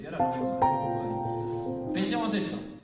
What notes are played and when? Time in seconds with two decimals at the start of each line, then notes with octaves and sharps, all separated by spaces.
0.19 C4 F5 A5
0.41 C4
0.62 C4 G5 A#5
0.83 A#2
1.03 A#2
1.24 A#2
1.45 A#2
1.66 C4
1.87 D#4
2.08 D#4